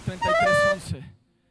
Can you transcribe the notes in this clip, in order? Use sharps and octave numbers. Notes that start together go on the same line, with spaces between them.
A#5
D#5
E5
F5
D5